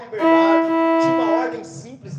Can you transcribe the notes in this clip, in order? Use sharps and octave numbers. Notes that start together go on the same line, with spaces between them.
E4
E4